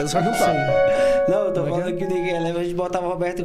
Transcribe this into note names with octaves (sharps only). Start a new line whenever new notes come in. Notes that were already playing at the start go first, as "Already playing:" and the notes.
Already playing: F#5
F5
F5
D#5
C#5
C#5
G#5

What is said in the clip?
é só Eu não sei. Não, eu tô Como é que falando que ninguém leva, a gente botava o Roberto